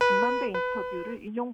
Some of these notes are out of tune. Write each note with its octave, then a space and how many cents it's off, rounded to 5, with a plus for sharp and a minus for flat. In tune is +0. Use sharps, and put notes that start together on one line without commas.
B4 -15
B4 +20